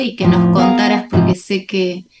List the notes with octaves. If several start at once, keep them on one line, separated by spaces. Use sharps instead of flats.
F2 A2 F3
B3 G#4 A#4 F5 G#5 A#5
G#2 C3 F3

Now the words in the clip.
Y que nos contaras, porque sé que